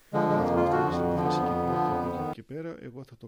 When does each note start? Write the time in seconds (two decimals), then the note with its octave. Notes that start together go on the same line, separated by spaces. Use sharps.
0.13 D3 F3 G#3
0.29 G#3
0.39 F2 A#3
0.57 F4
0.64 D3 F3
0.72 F#4
0.90 F2
1.15 D3 F3
1.24 B3
1.41 F2
1.66 D3 F3
1.91 F2
2.18 D#3